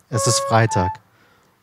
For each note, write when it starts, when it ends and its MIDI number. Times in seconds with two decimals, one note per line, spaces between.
0.14 0.61 73
0.69 0.92 81